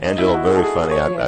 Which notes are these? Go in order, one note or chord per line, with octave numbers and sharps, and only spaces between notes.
D#4
E4
F#4
G#4
A4
G#4
C#5